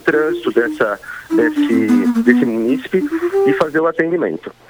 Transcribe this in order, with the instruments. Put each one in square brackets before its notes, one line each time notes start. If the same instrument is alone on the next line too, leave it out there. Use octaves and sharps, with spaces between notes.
[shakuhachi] E4
F4
E4
F4
D#4
E4
D#4
D4
C4
B3
B3
A#3
B3
C4
D4
E4
F4
G4